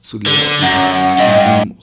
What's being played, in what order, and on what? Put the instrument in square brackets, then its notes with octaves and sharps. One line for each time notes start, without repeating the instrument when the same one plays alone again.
[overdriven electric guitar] D3
[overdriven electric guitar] F#2 [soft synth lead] F#5
[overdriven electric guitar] G2 [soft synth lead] D#5